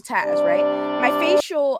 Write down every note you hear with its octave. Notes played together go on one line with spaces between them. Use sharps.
C3 G3 D4 D5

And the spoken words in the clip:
Taz, right? My facial